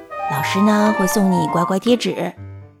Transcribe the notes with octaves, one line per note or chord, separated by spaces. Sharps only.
D5 D#5
G5
A5
A#5
C6
A#5
D5 A#5
A5
F5
A#5
C6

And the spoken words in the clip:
老师呢会送你乖乖贴纸。